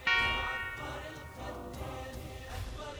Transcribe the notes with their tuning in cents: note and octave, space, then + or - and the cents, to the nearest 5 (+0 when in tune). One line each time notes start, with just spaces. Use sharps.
F#4 +5 A#4 +5